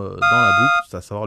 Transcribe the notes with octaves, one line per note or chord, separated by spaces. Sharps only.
F5 D#6